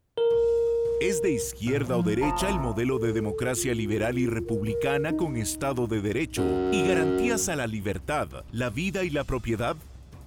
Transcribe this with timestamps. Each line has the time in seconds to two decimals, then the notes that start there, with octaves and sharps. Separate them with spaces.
0.18 A#4
1.67 A#2 F5
1.86 F3
2.21 F1 F3 A5 A#5
2.40 A1 C3
2.91 A4
3.56 F4
4.13 F4
4.46 A#4
4.65 A#4
5.10 D#4
6.37 F#2